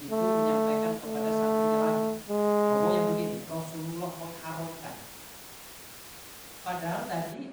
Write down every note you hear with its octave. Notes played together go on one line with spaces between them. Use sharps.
A3
A3
G#3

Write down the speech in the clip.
itu menyampaikan kepada santrinya lagi, ngomongnya begini, Rasulullah mengharamkan Padahal tadi